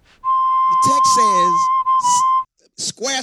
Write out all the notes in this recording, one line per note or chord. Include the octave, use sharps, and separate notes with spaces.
C6
C6
B5
C6